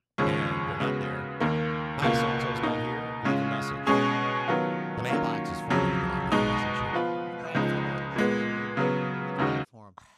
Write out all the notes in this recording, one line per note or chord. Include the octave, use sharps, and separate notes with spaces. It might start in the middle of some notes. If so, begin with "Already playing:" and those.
D#2 C#3 F3 G#3 C#4
C#3 G#3 B3 F#4
D#2 D#3 A#3
C#2 B2 A#3 F4
B2 A#3 D#4
C#3 G#3 C#4 F4
B2 G#3 C#4 G#4
D#3 F#3 B3 F4
D#3 F#3 A#3 C#4 F4
F2 C#3 F#3
B2 G#3 D#4
F3 B3 F4 B4
C#2 C#3 F3 G#3 D#4
A#2 G#3 B3
C#3 F#3 B3
D#2 C#3 G#3 D#4 F#4